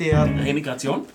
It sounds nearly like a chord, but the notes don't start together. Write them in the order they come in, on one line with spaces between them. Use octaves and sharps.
D3 A#3 G#3 C#4